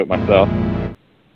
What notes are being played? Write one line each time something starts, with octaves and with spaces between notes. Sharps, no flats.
G#1 F2 A#2 G#3 E4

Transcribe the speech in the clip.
it myself.